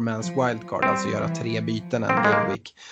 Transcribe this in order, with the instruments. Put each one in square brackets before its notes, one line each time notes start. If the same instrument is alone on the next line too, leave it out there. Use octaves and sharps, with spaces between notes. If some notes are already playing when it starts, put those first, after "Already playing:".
[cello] F3
[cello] G3 [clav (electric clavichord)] C4
[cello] E3
E3
F3
[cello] G3 [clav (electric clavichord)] C4
[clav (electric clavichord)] A#3
G#3
A#3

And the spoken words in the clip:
man's wildcard, alltså göra tre byten en game week.